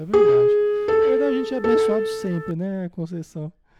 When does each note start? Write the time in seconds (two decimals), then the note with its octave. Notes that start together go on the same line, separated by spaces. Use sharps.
0.13 G#4
0.88 A4
1.64 A4